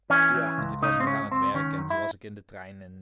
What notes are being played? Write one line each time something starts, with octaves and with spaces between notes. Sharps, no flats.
E3 C#4
E3
C#2
C#3 D#4
C4
C#2 C#4
C#2 C4
D#3 C#4
F#2
E4